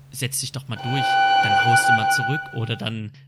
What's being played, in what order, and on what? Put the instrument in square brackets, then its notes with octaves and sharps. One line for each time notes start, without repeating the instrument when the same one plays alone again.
[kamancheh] G5 F#6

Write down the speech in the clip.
setz dich doch mal durch, dann haust du mal zurück oder dann,